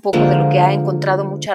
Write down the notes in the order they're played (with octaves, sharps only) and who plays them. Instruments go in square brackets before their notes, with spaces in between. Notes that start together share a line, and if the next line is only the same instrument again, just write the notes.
[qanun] D3 F3 G#3 A#3